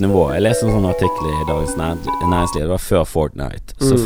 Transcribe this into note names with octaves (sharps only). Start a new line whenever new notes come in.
B4
D#4 D#5
B4 C#5 E5
G4 D#5 G5
B4 E5 G#5
G#5 B5
D#4
A#5 C#6
D#4
G#5 B5
B4 G5 A#5
C#4
C#4
C#4 G#5 B5
G4 G#5 B5
A#5 C#6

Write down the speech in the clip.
nivå Jeg leste en sånn artikkel i Dagens Næringsliv Det var før Fortnite Så Mm.